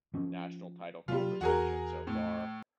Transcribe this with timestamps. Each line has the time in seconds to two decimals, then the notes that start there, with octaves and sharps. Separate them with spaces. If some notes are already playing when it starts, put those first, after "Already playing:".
0.14 F3 C#4
1.08 C3 F#3 G3 A#3 F4
1.41 E2 F#4 G#4 A#4
2.07 A2